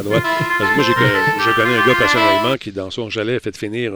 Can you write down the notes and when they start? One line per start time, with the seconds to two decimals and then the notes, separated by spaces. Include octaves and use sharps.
0.11 F4
0.24 E4
0.36 F4
0.50 F4
0.62 A4
0.79 C5
0.96 A#4
1.14 A4
1.39 G4
1.64 F4
1.77 G4
1.90 F4
2.04 D4
2.16 E4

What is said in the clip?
droite. Parce que moi, je connais un gars personnellement qui, dans son chalet, a fait finir